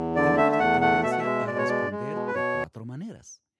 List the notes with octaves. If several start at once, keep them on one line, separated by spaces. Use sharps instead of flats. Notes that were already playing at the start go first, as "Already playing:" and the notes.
Already playing: E2
D3 D5
A3 E5
E5
E2 F#5
A3 F#5
B2 E5
F#5
E5
G#3
B2 D5
C#5
G#3 D5
G#3
B2
B4
B2 C#5